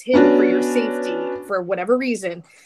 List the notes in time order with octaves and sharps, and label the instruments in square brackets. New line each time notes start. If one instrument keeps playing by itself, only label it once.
[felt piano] B3 C#4 D4 F#4